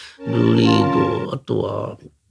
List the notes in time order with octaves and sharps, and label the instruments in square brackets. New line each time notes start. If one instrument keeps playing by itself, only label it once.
[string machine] C#4 A#4 A5
[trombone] F4